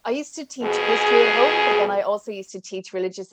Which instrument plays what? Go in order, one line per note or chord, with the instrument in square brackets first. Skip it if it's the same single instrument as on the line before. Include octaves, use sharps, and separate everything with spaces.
[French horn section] F2 B2 G#4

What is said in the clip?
I used to teach history at home, but then I also used to teach religious